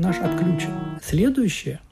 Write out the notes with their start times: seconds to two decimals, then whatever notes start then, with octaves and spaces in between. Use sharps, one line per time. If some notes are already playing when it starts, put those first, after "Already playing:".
0.08 A#3 F4
0.25 D#3 E4
0.43 D#3
0.59 F#3
0.76 D#3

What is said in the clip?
наш отключен. Следующее–